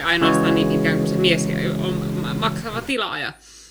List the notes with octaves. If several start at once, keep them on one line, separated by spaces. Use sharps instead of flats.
C#3 E3 G#3 F#4 C#5